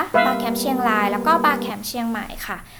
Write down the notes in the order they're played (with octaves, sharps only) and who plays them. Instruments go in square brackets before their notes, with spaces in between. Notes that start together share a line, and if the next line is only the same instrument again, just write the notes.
[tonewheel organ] G3 A#3 B3 [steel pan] B4 E5 F5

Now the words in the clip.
Barcamp เชียงราย แล้วก็ Barcamp เชียงใหม่ค่ะ